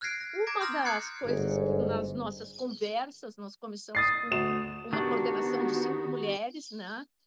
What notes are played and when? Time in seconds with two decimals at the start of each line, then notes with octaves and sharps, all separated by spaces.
0.01 F6 F#6 G#6 A#6 C7 D7
0.20 A#6
0.47 A#5 D6 G#6 A#6 D7
0.61 C6 D#6 F6 G6 A#6
0.85 D#6 F#6 G#6 A6 C7 C#7
1.25 G1 G#2
3.95 D#6 A6 C7
4.32 D2 E7
4.93 D#3 B3 D4 F#4 G4 C#6